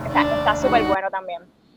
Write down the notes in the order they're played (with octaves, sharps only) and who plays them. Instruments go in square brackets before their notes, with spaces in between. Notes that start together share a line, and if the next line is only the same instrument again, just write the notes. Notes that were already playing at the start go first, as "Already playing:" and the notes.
Already playing: [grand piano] F1 D#2 D#3
[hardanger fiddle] D4
[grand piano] D#2 D#3 G#3 D#4 [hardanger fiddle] F#4